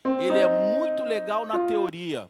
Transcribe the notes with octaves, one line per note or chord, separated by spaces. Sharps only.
C4
D#4
F4